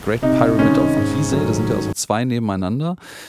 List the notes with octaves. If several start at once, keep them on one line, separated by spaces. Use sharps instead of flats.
C3 D#4
D#3 G#3 C#4
G#2
D#3 F#3 A3